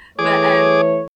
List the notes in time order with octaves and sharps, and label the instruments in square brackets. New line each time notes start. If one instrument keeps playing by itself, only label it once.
[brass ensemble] E3 A3 C#5 [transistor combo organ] G#4 D6